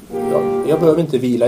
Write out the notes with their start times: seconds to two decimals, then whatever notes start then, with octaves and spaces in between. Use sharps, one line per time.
0.12 A#2 A#3 G4
0.64 C4 D4 E4 G4